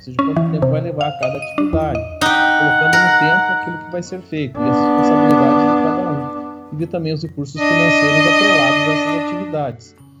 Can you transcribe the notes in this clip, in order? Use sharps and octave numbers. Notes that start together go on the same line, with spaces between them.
C#4
E3
C3
F5
D#5
D#7
D4
E2
D#5
D#4 G4 F#5
A#4
B3 D4
D4 D#5